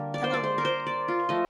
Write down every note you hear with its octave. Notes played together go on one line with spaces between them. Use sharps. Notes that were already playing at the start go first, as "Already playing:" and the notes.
Already playing: D3 G3 A#3
D5
C5
D5
C5
A#4
C5
D5
F4
F3 A3 D#5